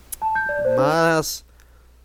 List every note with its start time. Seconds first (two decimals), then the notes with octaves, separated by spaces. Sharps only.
0.22 A5
0.35 G6
0.49 D5
0.65 C5
0.78 D4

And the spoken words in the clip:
Mas.